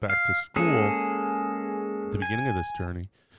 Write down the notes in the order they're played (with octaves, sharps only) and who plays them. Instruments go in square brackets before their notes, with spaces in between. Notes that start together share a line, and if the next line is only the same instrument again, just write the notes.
[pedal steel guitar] F5
G#3 A#3 C#4 G#4 A4
G#5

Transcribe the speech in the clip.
back to school at the beginning of this journey,